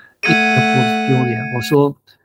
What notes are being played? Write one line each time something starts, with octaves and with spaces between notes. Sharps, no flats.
A3 F#5 G#6 C#7 D#7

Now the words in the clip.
一点都不丢脸。我说，